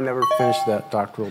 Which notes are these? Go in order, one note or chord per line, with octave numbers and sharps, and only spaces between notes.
C#6
D#5
G5